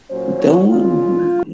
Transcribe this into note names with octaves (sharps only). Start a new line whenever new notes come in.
A#2 F#3 C#4 C5
C#5
A#2 G#3 C#4 F4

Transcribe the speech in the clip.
Então,